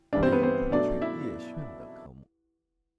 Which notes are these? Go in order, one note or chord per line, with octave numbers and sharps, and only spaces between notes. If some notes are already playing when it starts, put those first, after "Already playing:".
G2 E3 G3 D4 D5
C4 C5
B3 B4
C4 C5
B2 F#3 A3 D4 D5
E4 E5